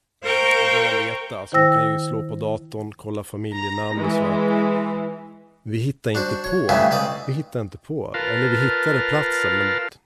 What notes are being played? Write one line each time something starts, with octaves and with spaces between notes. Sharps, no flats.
A#4 C5 F5 G5 A#5 C#6
D#3 E4 C5 G5 E6 A#6
A#5
E3 G#3
D4 F#4 C5
C#5
G2 C#3 E3 A3 C4 F4
C#2 C4 D5 D#6
F4 A#4 B4 F5 A5